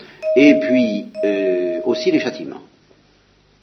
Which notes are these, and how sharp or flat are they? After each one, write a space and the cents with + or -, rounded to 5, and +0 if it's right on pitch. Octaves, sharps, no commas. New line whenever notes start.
D#5 +15
D#5 +15